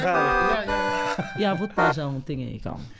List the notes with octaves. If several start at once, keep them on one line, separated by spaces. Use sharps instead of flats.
B3 G4 C5 D#6
D4 B4 F#6
G5
D4 D#4 F4 F#4 A#4 D#5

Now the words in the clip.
raro. Ya, ya. Yeah, vou-te dar já um, tem aí, calma.